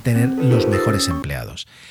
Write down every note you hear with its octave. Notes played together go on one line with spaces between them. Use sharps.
C4
A4 B4
D#4 F4 G4 A4 A#4 C5
D#6 E6 A6 A#6 C7
C#4
C#4 C#6